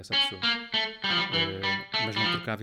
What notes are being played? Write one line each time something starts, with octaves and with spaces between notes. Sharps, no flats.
C#4
A#3
A3
G3
F3
G3
E3
G3
A3
G3
F3